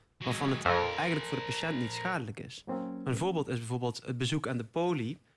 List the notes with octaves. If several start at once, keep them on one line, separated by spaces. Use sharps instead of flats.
F#3 G#3
F2 A#4 C5
F#3 A#3 C4 C#4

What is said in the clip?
waarvan het eigenlijk voor de patiënt niet schadelijk is. Een voorbeeld is bijvoorbeeld het bezoek aan de poli.